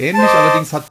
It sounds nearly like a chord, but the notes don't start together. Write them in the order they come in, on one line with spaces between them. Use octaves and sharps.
A5 C5 D#5 D6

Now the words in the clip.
ähnlich. Allerdings hat